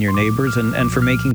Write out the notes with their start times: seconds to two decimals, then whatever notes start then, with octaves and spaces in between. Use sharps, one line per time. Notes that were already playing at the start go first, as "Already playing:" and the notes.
0.08 C6
0.14 C2 A#2 F3 D6
0.47 F6
0.80 C2 A#2 F3 D6
1.02 F6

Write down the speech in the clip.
your neighbors and, and for making